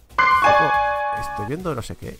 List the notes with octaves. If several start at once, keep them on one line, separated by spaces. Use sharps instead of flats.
C6 D6 F#6 C7
D5 G#5 C#6